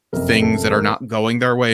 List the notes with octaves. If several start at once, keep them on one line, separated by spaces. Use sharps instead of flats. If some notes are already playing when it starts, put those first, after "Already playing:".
F#1 F2 C3 A#4
A4
D#3 A3 A#4